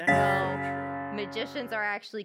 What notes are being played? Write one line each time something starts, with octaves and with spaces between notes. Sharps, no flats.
F#2 C#3 F5 A6 B6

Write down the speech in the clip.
That's no, so magicians are actually